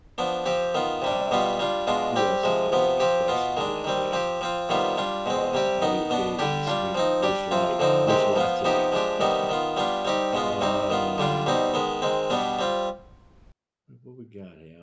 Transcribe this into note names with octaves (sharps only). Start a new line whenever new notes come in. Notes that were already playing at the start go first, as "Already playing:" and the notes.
F3 B3 D4
F3 C4 G4
D#3 B3 F4
C3 G3 D4
B2 G3 B3 F4
G3 D4 F4
B2 G#3 D4 F4
G3 C4 G4
C3 F3 G#3
C3 F3 B3
F3 C4 G4
B2 B3 F4
D#3 G#3 D4
D#3 G3 C4
F3 C4 G4
F3 C4 F4
C3 D#3 G3 B3 F4
G3 D4 F4
B2 G#3 C4
C3 G3 C4 G4
D#3 B3 D#4
B2 B3 D4
D3 G3 D4 G4
G3 D4 F4
F3 C4 D#4
G3 D4 G4
C3 F3 C4 F4
D3 F3 C4 D#4
C3 D#3 G#3 C4 G4
F3 B3 F4
C3 F3 B3 D#4 G4
F3 G#3 D4 G4
C3 D#3 G3 B3 D#4
D#3 B3 F4
G3 B3 D4 F4
G3 C4 D#4 G4
B2 G#3 B3 F4
C3 G3 C4 D#4
D#3 B3 F4
D3 G3 D4 F4
B2 G3 C4 D#4
D#3 G#3 B3
D#3 G#3 C4
B2 G3 B3 D4
G3 C4 F4